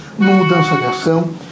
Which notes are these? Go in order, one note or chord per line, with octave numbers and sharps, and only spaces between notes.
F#4